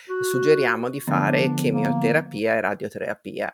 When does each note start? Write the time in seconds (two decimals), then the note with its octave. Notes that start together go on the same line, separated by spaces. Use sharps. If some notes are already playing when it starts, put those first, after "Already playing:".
0.09 F#4
1.07 D2 F3 B3 D4
1.69 A#3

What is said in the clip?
suggeriamo di fare chemioterapia e radioterapia.